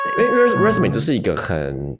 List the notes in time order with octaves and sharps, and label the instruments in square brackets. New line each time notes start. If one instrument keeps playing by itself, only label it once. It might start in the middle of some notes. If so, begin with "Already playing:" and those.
Already playing: [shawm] C#5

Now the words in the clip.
因为，res- resume 就是一个很，